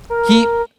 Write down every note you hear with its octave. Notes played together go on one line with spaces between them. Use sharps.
A#4